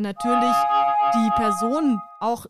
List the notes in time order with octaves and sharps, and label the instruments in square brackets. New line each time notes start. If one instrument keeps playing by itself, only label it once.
[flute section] F5 G#5 D#6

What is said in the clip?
natürlich die Person auch